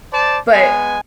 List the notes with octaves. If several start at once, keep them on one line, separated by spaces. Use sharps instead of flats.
C5 D5 A5
G#3 B3 G#5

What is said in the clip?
But